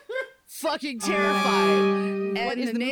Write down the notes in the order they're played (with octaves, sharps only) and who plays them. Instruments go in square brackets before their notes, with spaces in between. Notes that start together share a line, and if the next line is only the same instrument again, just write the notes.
[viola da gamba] G3 G4 D#5 [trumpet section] C#4 G#5 D6